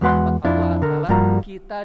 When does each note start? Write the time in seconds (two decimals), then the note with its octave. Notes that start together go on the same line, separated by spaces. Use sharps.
0.01 E2 G#3 F#4 B4 F#5 C6
0.45 F2 D4 E4 F4
0.82 D3 A#4
1.09 G2 F3 G3 A#3 F#4 A#5